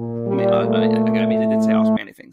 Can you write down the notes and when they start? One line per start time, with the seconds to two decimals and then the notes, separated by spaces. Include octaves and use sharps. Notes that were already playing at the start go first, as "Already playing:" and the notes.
Already playing: A#2
0.27 G3
0.63 A3
1.34 A2